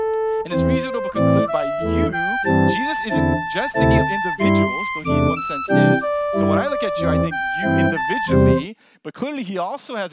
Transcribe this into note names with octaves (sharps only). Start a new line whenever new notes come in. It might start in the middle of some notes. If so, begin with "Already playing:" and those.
Already playing: A4
E2 E3 C4 C5
A2 E3 C4 D5
E5
E2 E3 A3 E4
G5
G2 E3 G3 C4 A5
E2 D3 C4 E4 A5
D2 C3 A3 C4 E4 A5
G2 G3 E4 C6
E2 C3 A3 D4 D6
E6
C3 E3 G3 D4 G5
D5
G2 G3 E4
D5
E2 E3 C4
G5
G2 E3 C4 E4
A5
E2 C3 G3 C5